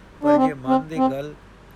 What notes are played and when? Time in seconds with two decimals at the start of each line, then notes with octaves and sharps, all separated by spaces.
0.23 D4
0.36 C4
0.67 C4
0.97 C4